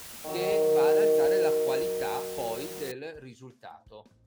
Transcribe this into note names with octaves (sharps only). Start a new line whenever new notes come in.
D#3 F#3